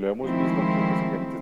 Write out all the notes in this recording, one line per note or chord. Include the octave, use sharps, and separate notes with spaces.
D#3 F3 G#3 A3 C4 E4